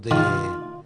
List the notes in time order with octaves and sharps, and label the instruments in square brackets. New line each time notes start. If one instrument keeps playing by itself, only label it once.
[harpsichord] D#3 [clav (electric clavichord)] F4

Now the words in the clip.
de,